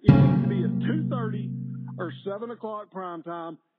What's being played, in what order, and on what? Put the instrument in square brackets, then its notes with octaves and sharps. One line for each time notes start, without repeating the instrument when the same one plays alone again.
[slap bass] C3 F#3 G3 A#3